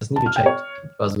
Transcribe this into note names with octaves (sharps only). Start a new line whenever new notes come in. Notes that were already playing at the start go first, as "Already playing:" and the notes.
A5
F6
G5
C#5